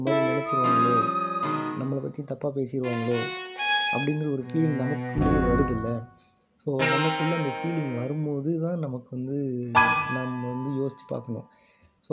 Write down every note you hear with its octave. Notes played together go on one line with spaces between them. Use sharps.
E4 A4
D#6
F3 G3 C#4
B2 D#3 G#3
F4
F#4
G#5
B2
G#1 F2 F#4
D#3 C4 A#4
A5 B5 D6 G#6 D#7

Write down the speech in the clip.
மாதிரி நினச்சிருவாங்களோ? நம்மளை பற்றி தப்பாக பேசிடுவாங்களோ அப்படிங்கிற ஒரு ஃபீலிங் நமக்குள்ளேயே வருதுல்ல. ஸோ நமக்குள்ளே அந்த ஃபீலிங் வரும்போது தான் நமக்கு வந்து நம்ம வந்து யோசித்து பார்க்கணும். ஸோ